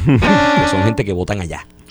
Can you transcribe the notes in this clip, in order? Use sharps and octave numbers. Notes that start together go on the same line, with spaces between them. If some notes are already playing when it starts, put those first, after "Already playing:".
C#4 D4